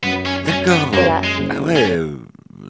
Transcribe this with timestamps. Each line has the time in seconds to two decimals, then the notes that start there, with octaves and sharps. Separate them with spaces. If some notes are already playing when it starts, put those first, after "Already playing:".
0.03 F#2 B3
0.26 C#4
0.49 F#2 C#4
0.71 B3
0.93 F#2 A#3
1.24 G#3
1.39 F#1
1.76 C#4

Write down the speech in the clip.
D'accord. Voilà, Ah ouais, euh,